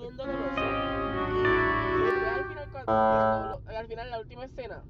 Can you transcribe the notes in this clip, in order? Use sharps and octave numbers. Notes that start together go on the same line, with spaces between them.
C4 C#4 F4
G4 D#5
F#3 G#3 D4 F#4
E4 D5
G4
A2